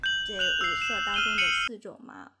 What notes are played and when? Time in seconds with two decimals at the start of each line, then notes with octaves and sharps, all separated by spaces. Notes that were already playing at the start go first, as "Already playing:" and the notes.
0.03 G6 F#7
0.39 F#6 F7 F#7
0.61 E6 C7
0.82 E7
1.14 F6 D#7 G7
1.38 C#7 D#7 F#7